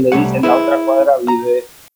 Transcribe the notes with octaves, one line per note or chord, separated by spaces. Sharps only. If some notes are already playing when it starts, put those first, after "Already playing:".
C2 G2 G3 A3 C#5 F#5
E4 G#4 B4 C5
A#5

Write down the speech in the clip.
le dice en la otra cuadra vive